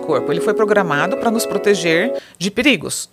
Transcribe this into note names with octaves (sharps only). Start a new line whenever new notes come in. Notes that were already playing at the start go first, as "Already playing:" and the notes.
Already playing: B3 C#4 F#4
E4 G#4
C#5
B4 E5
G#4 C#5
B4 E5
F#4 B4
C#4
E5
G#4 C#5